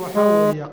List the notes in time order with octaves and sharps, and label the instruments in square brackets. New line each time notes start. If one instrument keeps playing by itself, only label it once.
[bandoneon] G#3